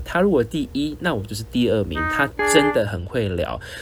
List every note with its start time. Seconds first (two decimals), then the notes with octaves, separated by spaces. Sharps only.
1.96 D#4
2.39 D4 G#4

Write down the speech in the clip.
他如果第一，那我就是第二名。他真的很会聊，